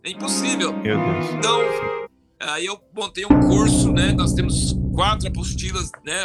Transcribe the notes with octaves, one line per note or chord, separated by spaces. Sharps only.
F3 G3 G#3 C#4 D#4
D#3 E3 B3 F4
G4 G#4 A#4 C5
D1 B1 C3 D4